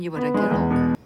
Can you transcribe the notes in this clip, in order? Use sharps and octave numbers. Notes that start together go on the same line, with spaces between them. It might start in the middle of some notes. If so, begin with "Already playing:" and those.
B3
G#3
E2
B2